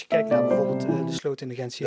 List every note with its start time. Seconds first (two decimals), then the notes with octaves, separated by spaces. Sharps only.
0.12 A3 E5
0.31 B2 D5
0.51 G3 C5
0.69 C3
0.88 E3